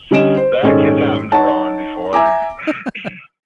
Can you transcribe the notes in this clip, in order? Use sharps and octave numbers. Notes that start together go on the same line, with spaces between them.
D3 G3 C#4 D#5 D7 E7
C5
D#1 G#2 D#3 C#4 A4 D#5
D#4 C#5 F#5 A5
E5 G#5 A#5 D6